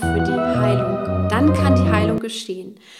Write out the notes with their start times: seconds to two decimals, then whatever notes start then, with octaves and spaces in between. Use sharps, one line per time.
0.02 E2 F#5
0.20 F#5
0.29 B3
0.37 E5
0.54 B2 D#5
0.64 E5
0.72 D#5
0.81 G3
1.07 F#2
1.33 F#2
1.48 C5
1.59 F#2 D#5
1.85 E3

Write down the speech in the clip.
für die Heilung. Dann kann die Heilung geschehen.